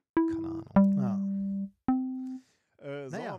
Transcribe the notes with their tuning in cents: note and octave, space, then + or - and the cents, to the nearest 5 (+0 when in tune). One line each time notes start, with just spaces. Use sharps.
E4 -10
G3 +5
C4 -20